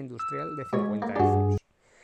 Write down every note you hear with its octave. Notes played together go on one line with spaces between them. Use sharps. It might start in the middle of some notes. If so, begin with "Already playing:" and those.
E6
B2 G#3 C#5
A#3
G2 D4 F#4 G#4